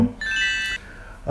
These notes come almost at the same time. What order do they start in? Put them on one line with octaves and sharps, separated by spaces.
A6 G6 E7 F#7 B6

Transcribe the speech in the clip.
Mm-hmm.